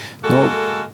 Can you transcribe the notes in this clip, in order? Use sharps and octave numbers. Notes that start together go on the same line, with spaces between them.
G#3 A#3 F#4 A4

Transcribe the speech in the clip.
no